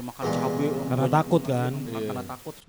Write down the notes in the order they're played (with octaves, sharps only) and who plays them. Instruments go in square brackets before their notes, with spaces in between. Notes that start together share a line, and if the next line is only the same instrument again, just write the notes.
[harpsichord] E2 A#2 G3 G#3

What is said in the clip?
makan cabe yang Karena banyak takut kan? dia Karena, Iya. takut Terus